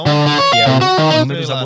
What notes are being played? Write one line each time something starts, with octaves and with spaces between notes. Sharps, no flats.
D3
D3
C#5
F5
C3
F#4
D#3
D#4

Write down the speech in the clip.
Que que é o Mostra Números aí, Lara.